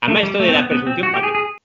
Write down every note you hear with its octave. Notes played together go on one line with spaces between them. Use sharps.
A3
G3
A3
C4
B3
B3
C4
F#4
G4
G#4
G#4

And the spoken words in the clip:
Además, esto de la presunción, ¿para qué?